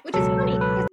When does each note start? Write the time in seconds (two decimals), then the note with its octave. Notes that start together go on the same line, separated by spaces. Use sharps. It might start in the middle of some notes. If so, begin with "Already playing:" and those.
0.14 C#2 B2 F#3 A4
0.61 B4